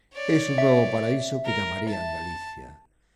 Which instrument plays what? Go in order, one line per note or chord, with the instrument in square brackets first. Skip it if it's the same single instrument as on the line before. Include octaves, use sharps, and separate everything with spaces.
[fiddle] C#5 D5
[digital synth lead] E5
[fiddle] A#4
A5